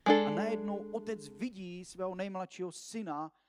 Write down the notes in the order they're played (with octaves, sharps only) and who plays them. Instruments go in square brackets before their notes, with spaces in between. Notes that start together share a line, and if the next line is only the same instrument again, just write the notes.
[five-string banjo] G#3 D4 A4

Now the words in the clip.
A najednou otec vidí svého nejmladšího syna